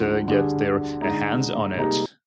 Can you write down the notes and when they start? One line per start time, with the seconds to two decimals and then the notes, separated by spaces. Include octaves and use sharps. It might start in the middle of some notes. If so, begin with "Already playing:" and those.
Already playing: D2 D3 F3
0.28 D3 G3 D4 G#4
1.02 D3 G#3 D#4
1.76 C3 G3 A#3 D#4 G#4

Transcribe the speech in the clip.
uh, get their uh, hands on it?